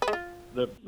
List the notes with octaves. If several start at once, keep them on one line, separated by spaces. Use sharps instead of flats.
B4
G#3
F4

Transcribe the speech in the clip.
the